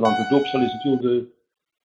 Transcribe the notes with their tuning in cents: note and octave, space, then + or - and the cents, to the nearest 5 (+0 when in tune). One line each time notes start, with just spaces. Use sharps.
F#5 +0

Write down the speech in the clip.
want de doopsel is natuurlijk de,